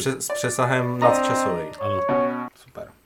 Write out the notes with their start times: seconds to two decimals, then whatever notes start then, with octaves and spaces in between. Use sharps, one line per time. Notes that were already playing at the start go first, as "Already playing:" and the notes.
0.30 D5
1.02 C4 D4 D#5 A#5
1.80 C#5
2.09 B2 C#4